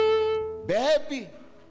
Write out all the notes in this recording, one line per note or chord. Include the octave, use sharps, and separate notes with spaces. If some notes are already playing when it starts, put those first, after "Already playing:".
Already playing: A4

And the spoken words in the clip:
bebe,